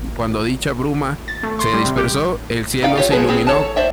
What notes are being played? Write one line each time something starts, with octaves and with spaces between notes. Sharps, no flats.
A6
A3
C6
G3
C3
G4
D#4 D5 F5 G5
F4 G4 C#5
F3 G#3 G#4 B4
C4 G4 G#4 A#4 B4
A4 C#5 A5
C5 D5 E5 G5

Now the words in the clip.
Cuando dicha bruma se dispersó, el cielo se iluminó